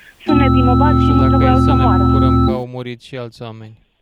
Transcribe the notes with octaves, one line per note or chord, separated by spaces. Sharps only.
D2 A#2 C4 E6